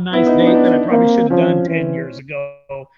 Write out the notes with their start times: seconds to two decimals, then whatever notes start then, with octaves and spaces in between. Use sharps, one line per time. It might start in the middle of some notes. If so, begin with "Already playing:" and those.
0.13 B3 E4
0.27 D#4
0.39 D4
0.47 D#4
0.55 D4
0.91 A#3 C4
1.30 F3 C#4
1.69 E3